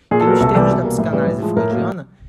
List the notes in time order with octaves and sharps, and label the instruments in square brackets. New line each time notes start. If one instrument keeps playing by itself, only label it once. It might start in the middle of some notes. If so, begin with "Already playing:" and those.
[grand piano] A#2 G#4
A4
F#3 B3 A#4
C2 A4
C3 E3 G3
B2
G3 A#3
A2
E3 G3 B3
A2
F3 G#3
A2 A#4
F#3 A#3